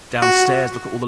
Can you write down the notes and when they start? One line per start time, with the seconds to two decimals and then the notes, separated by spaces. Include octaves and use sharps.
0.22 F#4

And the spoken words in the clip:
downstairs, look at all the